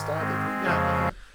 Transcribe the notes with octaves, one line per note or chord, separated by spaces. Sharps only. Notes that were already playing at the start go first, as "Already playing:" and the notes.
Already playing: G#2 D#3
G#3 C4
F2 C#3 F3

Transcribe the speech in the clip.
started, really. Yeah. yeah.